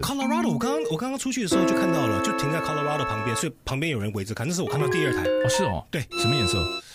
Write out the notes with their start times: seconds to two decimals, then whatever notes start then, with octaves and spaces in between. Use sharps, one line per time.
0.21 A#3
0.61 A#4
1.51 C4 E4 A4 C#5 E6
4.67 G#4
4.80 F#4
4.91 G#6
5.07 D#4
5.25 C5
5.41 A6
5.54 A#5
6.12 F#2 F4 E6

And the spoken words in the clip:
Colorado，我刚刚我刚刚出去的时候就看到了，就停在 Colorado 旁边，所以旁边有人围着看。那是我看到第二台，哦，哦是哦，对，什么颜色？